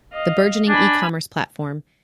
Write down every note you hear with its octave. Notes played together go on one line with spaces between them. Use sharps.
D#5 F5
D4 G#5 B5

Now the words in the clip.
the burgeoning e commerce platform,